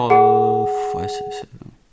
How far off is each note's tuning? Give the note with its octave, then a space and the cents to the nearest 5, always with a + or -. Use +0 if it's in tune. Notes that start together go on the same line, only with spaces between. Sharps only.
G#4 +0 F#5 +15